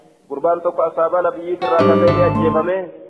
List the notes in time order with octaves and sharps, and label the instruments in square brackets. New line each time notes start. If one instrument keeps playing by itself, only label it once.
[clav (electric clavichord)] F#4 A5 [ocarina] F#5
[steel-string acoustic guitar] G#2 G3 [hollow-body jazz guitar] F#3 D4 D#5 [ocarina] D6
[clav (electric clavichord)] G#1 D3 A4 [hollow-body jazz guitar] E5 [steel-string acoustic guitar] A5
[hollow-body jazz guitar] A3 [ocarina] C6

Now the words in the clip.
قربان توك أصحاب في الراكتين أجيفمه